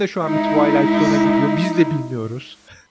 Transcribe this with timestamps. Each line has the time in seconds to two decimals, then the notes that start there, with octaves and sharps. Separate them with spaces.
0.22 G#3 D#4 E4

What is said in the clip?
da şu an bir Twilight Zone'a gidiyor. Biz de bilmiyoruz.